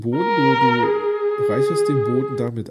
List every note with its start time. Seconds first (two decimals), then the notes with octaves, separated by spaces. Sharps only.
0.17 A#4
0.89 G#4